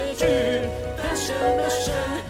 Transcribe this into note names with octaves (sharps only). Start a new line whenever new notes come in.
D#4 B4 C#5 D#5
D4 E4 G4
A4 B4 C5 D5 F#5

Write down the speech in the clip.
据。得胜的神，